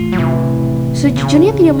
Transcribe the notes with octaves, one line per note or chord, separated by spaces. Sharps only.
F#3
C3 E3
C#3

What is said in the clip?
Sejujurnya tidak